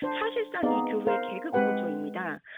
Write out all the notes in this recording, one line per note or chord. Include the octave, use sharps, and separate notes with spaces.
D4 C5
B3 C4 D#4 G#4 D5 F5
A#4 C5 F5
G#3 C4 G4 B4 F#5 G#5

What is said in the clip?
사실상 이 교회의 계급 구조입니다.